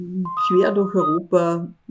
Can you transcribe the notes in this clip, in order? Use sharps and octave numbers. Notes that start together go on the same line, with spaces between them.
C6
D#6
A#4 D#6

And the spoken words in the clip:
quer durch Europa